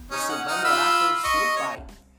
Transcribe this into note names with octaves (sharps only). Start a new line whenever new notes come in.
C#4 D#4
F#5
D#4 F#5 F6
F4 B5 E6
D#5 C#6
C#5